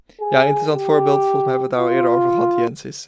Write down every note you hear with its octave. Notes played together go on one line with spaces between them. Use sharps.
G#4
G4
F4